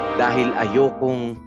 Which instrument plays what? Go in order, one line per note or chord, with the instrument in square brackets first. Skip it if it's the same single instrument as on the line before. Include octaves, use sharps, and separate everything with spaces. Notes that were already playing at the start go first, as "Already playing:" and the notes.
Already playing: [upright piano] G2 [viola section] G#3 C4 D#4 G4 A#4